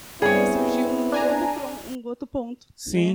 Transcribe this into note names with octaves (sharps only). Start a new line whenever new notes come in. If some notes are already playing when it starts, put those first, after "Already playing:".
G2 G3 B3 C4 E4 G#4 C#5
D4 G#5 A#5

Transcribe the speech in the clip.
daí surgiu um outro, um outro ponto, Sim.